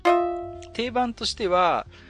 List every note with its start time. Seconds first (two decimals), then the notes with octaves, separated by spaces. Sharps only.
0.05 F4 D#5 E5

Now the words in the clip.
定番としては、